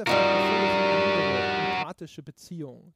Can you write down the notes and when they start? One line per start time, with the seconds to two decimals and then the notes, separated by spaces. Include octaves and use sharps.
0.07 G3 D#4 F4 F#4 A#4